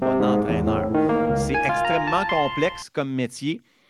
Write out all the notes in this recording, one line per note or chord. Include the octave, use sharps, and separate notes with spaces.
C3
G#2
E2
A2
D#3
A#3
C#2
G#5
F4
A#5
A5
C6